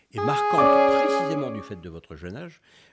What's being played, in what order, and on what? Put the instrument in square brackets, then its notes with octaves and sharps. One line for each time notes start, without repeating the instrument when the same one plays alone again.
[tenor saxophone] G#4
[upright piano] C#4 D5 D6